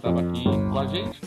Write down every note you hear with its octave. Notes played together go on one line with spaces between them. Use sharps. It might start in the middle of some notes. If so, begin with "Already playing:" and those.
F2
G1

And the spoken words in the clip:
tava aqui com a gente.